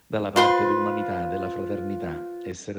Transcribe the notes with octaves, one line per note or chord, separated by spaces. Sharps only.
F4 B4 C5 C6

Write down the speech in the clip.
dalla parte dell'umanità, della fraternità, essere